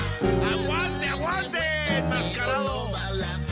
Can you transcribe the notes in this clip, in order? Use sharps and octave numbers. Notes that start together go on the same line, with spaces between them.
C#2 F#3 G4
E2 D#4
C5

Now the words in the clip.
¡Aguante, aguante! ¡Enmascarado!